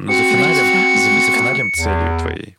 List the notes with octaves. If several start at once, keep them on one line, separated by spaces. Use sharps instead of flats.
C4 F#4 C#7
E2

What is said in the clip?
Но за финалем, за, за финалем целью твоей.